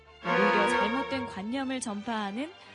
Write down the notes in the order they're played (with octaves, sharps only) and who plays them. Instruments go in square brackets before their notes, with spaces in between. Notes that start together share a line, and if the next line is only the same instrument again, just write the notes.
[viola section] F3 B3 A#4 C#5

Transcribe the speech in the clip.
오히려 잘못된 관념을 전파하는